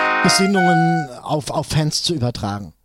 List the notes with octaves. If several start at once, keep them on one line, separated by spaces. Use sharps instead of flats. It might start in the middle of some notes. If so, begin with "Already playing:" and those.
Already playing: G#3 C4 D#4 F#4
F5
F#5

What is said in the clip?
Gesinnungen auf, auf Fans zu übertragen.